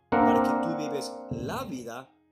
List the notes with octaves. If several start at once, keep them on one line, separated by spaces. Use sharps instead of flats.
A#3 C4 D4 A#4 F#5